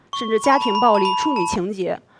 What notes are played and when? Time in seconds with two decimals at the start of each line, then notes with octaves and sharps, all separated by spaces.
0.13 C#6
0.44 B5
0.52 A5
0.62 B5
0.75 B5
0.95 A5
1.05 B5
1.36 A5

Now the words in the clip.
甚至家庭暴力、处女情节，